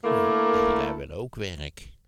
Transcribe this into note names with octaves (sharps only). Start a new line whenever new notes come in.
D3 A3 A#3 E4 A4 A#4